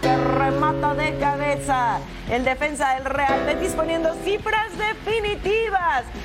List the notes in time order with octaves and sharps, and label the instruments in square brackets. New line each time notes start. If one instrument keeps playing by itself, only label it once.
[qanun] C#3 E4
[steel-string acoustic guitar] C#3 G3 B3 C4 E4 C#5